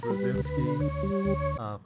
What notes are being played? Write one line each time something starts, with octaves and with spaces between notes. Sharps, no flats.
A#4
G3 B4
D2
B4
D3
D2 C#5
G3
D2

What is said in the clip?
Brzezinski uh,